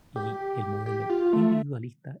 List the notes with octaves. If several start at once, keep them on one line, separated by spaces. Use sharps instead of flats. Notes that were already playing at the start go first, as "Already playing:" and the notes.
G4
G4
F4
A3